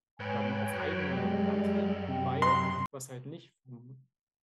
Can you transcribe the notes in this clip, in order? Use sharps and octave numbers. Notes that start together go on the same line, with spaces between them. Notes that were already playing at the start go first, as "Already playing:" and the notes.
G#2 B4 C#5 G5 G#5
F#2 F#3
G3 G#3 G5
C3
C6